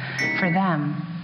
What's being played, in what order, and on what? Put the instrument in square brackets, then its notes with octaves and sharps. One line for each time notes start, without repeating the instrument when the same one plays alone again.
[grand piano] C#3 E3 G3 A#3 D#4 [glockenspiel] B6 C#7